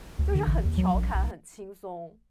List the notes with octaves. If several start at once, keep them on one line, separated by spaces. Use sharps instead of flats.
D2
D3
A1
D#2
F#3
A#1
B1